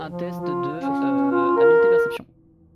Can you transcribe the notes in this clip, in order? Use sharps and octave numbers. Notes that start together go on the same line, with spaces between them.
F3
F4
C#4
F4
A#4